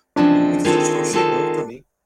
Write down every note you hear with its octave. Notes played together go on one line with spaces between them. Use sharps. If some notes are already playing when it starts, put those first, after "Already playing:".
E2 C#3 F3 G#3 C4 D4
D#3 G#3 C4 F4 A4
D#3 G#3 C4 F4 A4